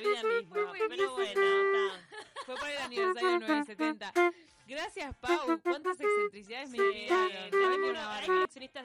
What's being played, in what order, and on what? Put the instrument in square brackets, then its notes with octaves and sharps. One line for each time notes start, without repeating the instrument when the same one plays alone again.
[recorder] G#4
A4
A#4
G#4
A4
G4
G4
G4
G4
F#4
F#4
F4
D#4
D4
D#4
F4
F4
E4
F4
F#4
G#4
G4
F4
F#4
G4
F#4
G4
F#4